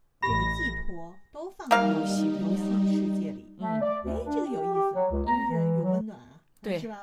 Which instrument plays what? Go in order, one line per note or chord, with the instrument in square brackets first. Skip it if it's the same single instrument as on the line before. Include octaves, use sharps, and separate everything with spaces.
[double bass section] A1 [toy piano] G4 B5 [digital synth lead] A#6
[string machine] G3 D#4 [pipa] A#3 F5
[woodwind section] A3
D5
D2
D4
G4
G4
F#3
C#2
A#5
E3
F#3